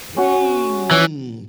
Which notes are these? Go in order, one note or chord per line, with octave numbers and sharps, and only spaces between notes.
C#4 F#4
E3 C#4